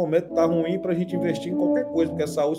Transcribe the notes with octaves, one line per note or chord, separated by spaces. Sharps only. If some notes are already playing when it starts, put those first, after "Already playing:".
E2 E3 A#3 C#4 E4
A#2 A3 C#4
D4
F2 C#3 E3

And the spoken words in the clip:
momento está ruim para a gente investir em qualquer coisa, porque a saúde